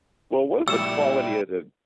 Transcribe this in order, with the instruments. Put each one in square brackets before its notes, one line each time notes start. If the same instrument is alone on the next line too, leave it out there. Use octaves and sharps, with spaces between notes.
[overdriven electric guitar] A#2 E4 [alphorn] G3 [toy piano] E6 [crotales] C#7 E7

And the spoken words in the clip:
Well what is the quality of the